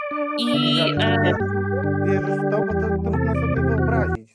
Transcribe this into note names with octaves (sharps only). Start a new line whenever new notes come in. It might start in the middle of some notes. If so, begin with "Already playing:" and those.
Already playing: D5
D4
D5
D3 E5
G2 F#4
A4
G2 G4
D3
G3
E2
C3 A4
D5
E2 G4
F#4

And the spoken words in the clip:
I wierzysz w to, bo to trudno sobie wyobrazić.